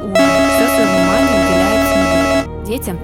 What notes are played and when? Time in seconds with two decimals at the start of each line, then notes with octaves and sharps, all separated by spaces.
0.15 C#4 E5